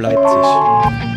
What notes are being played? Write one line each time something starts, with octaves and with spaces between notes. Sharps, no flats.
C#4 C#5 E5
C6
A5 C#6
F#4
G#5 C6
A4
G#5 C6